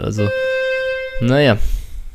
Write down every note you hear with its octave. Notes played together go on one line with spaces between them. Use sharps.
C5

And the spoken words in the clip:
Also, naja.